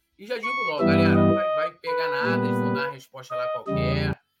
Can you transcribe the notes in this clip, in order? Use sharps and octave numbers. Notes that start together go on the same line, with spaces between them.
C#6
G2 E3 G3 B3 E5
D#5
B4
A#2 G3 B3
D#5
E2 C#3 G3 D#5